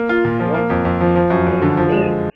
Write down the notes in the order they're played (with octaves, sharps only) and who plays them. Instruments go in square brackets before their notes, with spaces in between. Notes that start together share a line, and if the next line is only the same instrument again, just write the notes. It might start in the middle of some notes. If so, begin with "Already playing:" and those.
Already playing: [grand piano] A#3
F4
A#2
F3
A#3
F2
F2
F3
F3
F#2
F#2
D3
F3
G#3